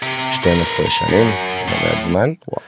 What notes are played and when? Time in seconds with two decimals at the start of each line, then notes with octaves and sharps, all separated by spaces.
0.03 C3 G4
0.44 A#4 B4
0.87 A#5
1.08 F#2
1.68 A2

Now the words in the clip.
12 שנים לא מעט זמן.